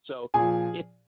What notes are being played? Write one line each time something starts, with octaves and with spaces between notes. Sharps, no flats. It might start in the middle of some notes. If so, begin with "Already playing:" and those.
A#2 F3 G#4 G#5